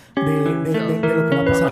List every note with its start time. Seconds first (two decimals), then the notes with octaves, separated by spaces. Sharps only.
0.17 C#4 G4
0.46 E3
0.74 A3
1.03 E3 A#4
1.32 C#4
1.47 B4